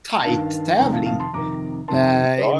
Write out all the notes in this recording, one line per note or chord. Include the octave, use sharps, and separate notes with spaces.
G2 D#3 F5 A5
F2 C3 D#3 G5 A#5
F5 A5
F5 A5
A5 C6
F2 C3 D#3 A#5 D6
F2 C3 D#3 A5 C6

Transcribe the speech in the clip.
tight tävling. Uh, ja.